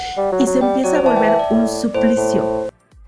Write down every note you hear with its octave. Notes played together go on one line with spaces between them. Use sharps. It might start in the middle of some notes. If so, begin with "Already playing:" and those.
Already playing: F#5
G3
F#3
F#3
G3 G5
F#3 D5
C5
F#3
E3 A5
G5
E5
D5
A2
A2 C5
A2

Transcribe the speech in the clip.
y se empieza a volver un suplicio.